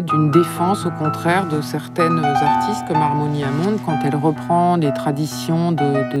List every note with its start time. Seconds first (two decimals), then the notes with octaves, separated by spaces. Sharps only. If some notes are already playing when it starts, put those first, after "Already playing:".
Already playing: E3
0.09 A2 D#6
0.33 E3 E6
0.56 A2
0.81 E3
1.04 A2 E6
1.28 E3
1.52 B2
1.99 B2 D#6
2.10 D#6
2.23 F#5
2.35 G5
2.46 B2 A5
2.94 B2 A5
3.42 B2
3.89 B2 G5
4.36 B2
4.84 B2 E5
5.31 B2
5.78 B2 F#5
5.94 D#5